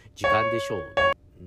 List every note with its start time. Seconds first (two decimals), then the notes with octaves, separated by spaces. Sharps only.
0.24 C#5
0.97 C#5